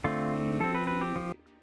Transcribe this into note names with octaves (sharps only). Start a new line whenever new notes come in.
D3 A3 C4 F4
F3 C4 A4
B4
B4
G4
F3